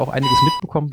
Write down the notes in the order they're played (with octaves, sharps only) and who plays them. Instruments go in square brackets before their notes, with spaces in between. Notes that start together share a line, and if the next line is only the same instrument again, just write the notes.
[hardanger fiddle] B5